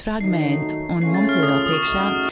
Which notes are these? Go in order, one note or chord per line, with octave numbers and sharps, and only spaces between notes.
D#3 F#3 A3 D#4 C7
C#3 A3 C#4 F4 C7
A6
F6
D#6
D#6
C#6
C#3 A3 D#4 F#4 C#6
F6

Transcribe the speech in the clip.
fragment, un mums ir vēl priekšā